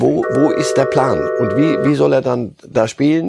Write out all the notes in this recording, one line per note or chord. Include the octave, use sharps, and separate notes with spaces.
F#4 G4 A4 B4 D#5